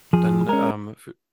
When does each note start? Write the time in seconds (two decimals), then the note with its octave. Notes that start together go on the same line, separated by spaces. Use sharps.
0.13 F3 G#4
0.49 G#3 C#4 A#4